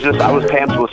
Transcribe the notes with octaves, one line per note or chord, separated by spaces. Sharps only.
A#1 G#4 A#6
D#3 B3
G#4 A4 C5
C4 C#5
C2 B2 D#5 C#6 F#6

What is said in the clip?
just I was pantsless